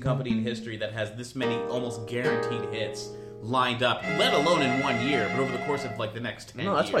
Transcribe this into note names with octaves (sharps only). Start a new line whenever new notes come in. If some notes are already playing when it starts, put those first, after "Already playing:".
C#3
A3
G3 A#3 D#4
A#2 G#3 A#3 D#4 G4 G#4
F#3 G#4 E5 F5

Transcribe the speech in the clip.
company in history that has this many almost guaranteed hits lined up, let alone in one year, but over the course of like the next ten. No, that's why.